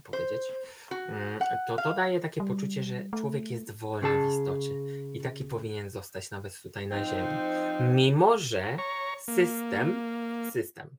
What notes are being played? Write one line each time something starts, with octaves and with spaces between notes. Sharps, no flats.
C5
F#4
F#5
F5
G3
A3
C#3 G#4 A5
F3 C4 D#4
C#5 A#5 C#6
A#3